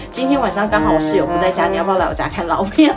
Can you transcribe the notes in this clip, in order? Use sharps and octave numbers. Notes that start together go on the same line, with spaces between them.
F3
D#3
F3
G3